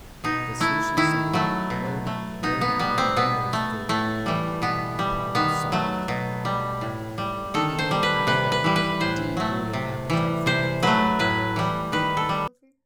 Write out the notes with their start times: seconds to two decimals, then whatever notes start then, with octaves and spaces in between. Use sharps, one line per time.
0.24 B2 D#4
0.60 A3 E4
0.97 D#3 E4
1.33 F#3 A3
1.70 B2
2.07 A3
2.43 B2 D#4
2.61 B3
2.79 G3 B3
2.98 C4
3.16 B2 B3
3.53 A3
3.89 A2 A3
4.26 E3 G3
4.62 B2 B3
4.99 G3
5.35 D#3 B3
5.72 F#3 A3
6.08 B2
6.45 G3
6.81 A2
7.18 G3
7.54 D#3 A4
7.79 C5
7.91 G3
8.03 B4
8.27 C3 B4
8.52 B4
8.64 E3 G3
8.76 B4
9.00 A2 C5
9.37 F#3 A3
9.73 C3
10.10 E3 G3
10.46 C3 C5
10.83 F#3 A3 B4
11.19 A2 B4
11.56 E3 G3
11.92 D#3 B4
12.17 A4
12.29 G3